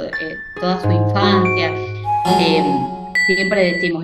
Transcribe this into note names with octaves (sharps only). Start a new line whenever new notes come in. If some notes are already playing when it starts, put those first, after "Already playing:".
A6
G#4
G#2
F#4
D7
G#5
F3 F#3 G#3
G#5
B6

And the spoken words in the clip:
eh, toda su infancia. Eh, siempre decimos,